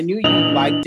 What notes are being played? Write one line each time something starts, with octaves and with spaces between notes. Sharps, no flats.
A#2 E3 D4 D#5 F7 F#7